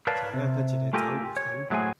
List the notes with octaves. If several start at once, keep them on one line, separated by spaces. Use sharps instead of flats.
A#4 B4 C#5 D5 F5 A5
C3
A3 F4 G4 A4 A#4 G#5
C#5
A2 F#3 A3 G#4 C5 G#5